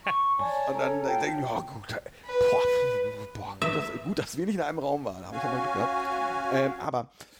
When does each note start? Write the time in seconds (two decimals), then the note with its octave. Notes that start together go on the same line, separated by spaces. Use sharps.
0.04 C#6
0.38 C#5 D5 G#5 A5
0.73 C#4 A4 C#5 A#5
1.06 F4 F#5 G5 A5
2.26 B4
3.62 E5
5.32 C#4 F#4 F5 G#5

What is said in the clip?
und dann denke ich mir, oh gut, boah, boah, gut, dass, gut, dass wir nicht in einem Raum waren. Da habe ich ja mal Glück gehabt. Ähm, aber